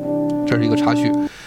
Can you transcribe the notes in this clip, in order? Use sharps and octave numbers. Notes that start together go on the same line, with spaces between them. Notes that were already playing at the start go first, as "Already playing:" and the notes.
Already playing: C3 E3 G3 C4 D4
C3 F#3 B3
C3 G3 C4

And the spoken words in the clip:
这是一个插叙。